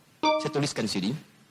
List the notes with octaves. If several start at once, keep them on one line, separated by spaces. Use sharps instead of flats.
D#4 D6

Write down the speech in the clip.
Saya tuliskan sini